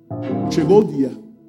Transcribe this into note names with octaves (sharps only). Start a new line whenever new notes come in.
A#1
A#2 G3 C4
D#2
D3 F3 C4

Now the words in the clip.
Chegou o dia.